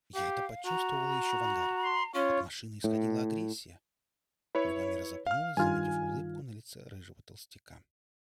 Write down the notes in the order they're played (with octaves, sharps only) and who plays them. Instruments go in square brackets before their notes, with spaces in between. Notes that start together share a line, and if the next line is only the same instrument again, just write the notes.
[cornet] G4 [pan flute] F5
[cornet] F#4 [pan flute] A#5
[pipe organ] C6
[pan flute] C#4 [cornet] F4 [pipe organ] C#5
[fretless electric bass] A2
[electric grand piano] E4 C#5 [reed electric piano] B4
[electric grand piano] F5 F6
[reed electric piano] G2 D#3 F4 [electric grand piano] G#5 F6 G#6